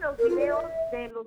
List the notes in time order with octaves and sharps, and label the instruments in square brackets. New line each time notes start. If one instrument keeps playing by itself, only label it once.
[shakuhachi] A#4
F4
D5
E5